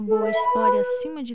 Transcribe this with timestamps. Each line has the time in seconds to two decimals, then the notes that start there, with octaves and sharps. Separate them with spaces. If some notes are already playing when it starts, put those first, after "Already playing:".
0.08 A4
0.22 E5
0.38 B5
0.52 B4
0.66 B4